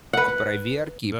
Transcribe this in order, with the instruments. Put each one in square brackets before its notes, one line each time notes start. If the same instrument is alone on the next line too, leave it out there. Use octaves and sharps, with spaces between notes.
[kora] B4 F#5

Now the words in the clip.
к проверке Да.